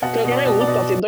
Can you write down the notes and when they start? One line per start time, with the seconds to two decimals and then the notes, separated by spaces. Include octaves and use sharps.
0.02 B2 F#5
0.25 B2
0.32 D5
0.46 B2
0.61 D5
0.68 B2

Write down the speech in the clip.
creo que me gusta, siento